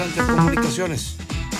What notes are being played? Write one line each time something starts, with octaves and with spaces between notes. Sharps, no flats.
B3
A#3
E3
C#4
A#3